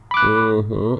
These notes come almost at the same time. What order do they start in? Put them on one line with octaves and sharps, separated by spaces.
B5 D6 F#6